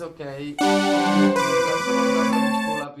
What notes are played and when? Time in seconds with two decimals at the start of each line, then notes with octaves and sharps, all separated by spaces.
0.59 G3 D4 F#5
0.89 E3 F#3 C5
1.36 B4 D6
1.82 A3 C4 C#5
2.33 A5